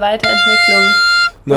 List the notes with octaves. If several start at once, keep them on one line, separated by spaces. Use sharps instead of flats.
F5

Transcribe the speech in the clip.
Weiterentwicklung ne,